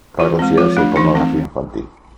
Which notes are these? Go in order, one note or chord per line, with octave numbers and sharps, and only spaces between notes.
E3 F4
G#3 C4
F3 F4
A3 D4
E3 D#4
A3 C4